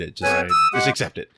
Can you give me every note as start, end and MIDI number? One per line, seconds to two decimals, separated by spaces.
0.23 0.41 59
0.23 0.41 60
0.23 0.41 69
0.23 0.41 71
0.23 0.41 73
0.23 0.41 80
0.50 0.69 87
0.50 0.69 88
0.74 0.90 56
0.74 0.90 67
0.74 0.90 78